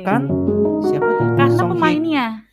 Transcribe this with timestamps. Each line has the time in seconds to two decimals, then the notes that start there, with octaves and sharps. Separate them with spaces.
0.11 C#3
0.29 F#2
0.47 G#3
0.65 D#4
0.84 F#4
1.02 A#4
1.20 A#2
1.37 A#2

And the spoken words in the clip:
Bahkan siapa tuh? Karena Song pemainnya.